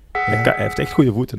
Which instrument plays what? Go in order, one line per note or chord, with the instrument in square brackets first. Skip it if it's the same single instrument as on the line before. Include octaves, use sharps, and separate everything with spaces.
[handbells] G#4 F#5 E6 B6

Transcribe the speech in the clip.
Ja. Hij, kan, hij, heeft echt goede voeten.